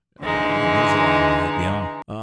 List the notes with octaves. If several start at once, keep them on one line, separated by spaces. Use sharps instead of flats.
D3 E3 G#3 D#4